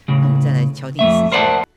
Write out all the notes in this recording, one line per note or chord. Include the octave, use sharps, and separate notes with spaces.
A2 C#3
F2 A3 E5
A#4 C5 D5 D#5 F#5 A5